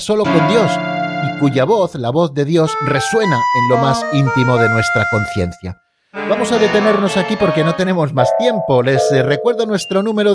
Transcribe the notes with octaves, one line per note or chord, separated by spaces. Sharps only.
A2 D3 F3 C#4 D4 E4 F5
A4
G5
B5
A#3
D#5
A#4
F5
D3 G3 G#3
F2 A#3 D#5
C3 E3 F3 B3
C#5 D5 E5
C#3 A#3 A4 E5 A5
C#4 D#4 C#5 D#5 G#5
C5 C#5 D#5 E5 F#5 A5
A4 B4 C5 D#5 F5
F7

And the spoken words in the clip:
solo con Dios, y cuya voz, la voz de Dios, resuena en lo más íntimo de nuestra conciencia. Vamos a detenernos aquí porque no tenemos más tiempo. Les eh, recuerdo nuestro número